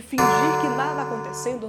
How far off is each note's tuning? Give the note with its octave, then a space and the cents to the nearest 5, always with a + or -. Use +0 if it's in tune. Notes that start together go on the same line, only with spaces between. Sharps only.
D3 +0 F#3 +25 D5 -15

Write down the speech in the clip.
fingir que nada está acontecendo,